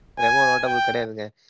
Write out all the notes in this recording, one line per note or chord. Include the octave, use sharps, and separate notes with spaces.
G#5
G5